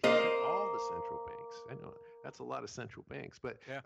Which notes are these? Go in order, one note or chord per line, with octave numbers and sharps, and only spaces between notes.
A#3 C5 D#5